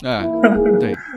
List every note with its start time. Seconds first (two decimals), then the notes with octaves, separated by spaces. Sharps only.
0.19 G#2 E3 A#3 E4
0.52 G#4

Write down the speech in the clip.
哎，对